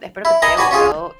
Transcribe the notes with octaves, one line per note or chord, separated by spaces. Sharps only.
E4
B4 D#5 G#5 A#5
D4 F#4 B4 C#5 G#5
C#4 F4 G#4 G#5